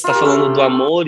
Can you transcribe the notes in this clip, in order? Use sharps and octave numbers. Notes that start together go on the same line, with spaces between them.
F4
A#4
G4
C#4
A3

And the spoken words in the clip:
está falando do amor